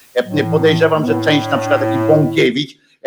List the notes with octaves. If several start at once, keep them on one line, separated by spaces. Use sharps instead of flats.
A2 F#3
E3
E3
A3
A2 B3
D4
D4
D4
D4
E4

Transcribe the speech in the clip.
E, podejrzewam, że część na przykład taki Bąkiewicz